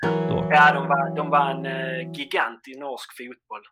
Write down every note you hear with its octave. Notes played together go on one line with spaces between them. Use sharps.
E3 F#3 A#4